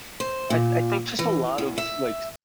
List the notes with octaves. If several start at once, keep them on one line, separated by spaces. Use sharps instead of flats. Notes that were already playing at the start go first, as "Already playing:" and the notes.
C5
A#2
E3
E2
E5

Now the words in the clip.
i i think just a lot of like